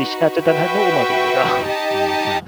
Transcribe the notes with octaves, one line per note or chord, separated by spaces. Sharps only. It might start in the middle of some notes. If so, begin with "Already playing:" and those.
Already playing: D#4 F#4 B4
F#4 B4 E5 G5
D#4 G4 D#5 A5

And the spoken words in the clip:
Ich hatte dann halt eine Oma weniger. Naja, klar.